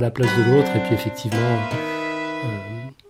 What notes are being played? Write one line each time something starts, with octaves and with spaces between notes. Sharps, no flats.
F#3 B4 F#5 B5
C4 D4
A#3 F4 B4 E5
D#3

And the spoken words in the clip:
la place de l'autre, et puis effectivement, euh,